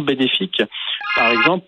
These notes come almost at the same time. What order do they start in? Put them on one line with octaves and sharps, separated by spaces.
G#5 D#6 F6 C6